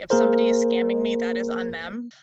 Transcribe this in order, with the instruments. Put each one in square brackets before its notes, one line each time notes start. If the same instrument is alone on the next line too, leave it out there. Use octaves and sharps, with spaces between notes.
[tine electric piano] A#3 G#4 A#4 C5